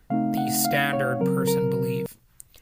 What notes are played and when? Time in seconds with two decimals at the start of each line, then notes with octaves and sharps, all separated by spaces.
0.10 C#3 A3 C4 D#4 F5
0.37 F#5
0.65 F5
0.93 C#5
1.20 C#3 F#3 C4 A#4
1.47 A#4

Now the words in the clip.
the standard person believe.